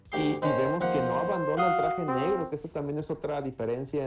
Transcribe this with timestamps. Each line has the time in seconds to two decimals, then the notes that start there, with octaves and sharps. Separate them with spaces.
0.12 D2 G4 C6
0.42 D#3 C#4 C5
0.81 D#2 F3 C5 F#5
1.57 F#4 F5 C6 D#6
2.08 C4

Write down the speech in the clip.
y, y vemos que no abandona el traje negro, que eso también es otra diferencia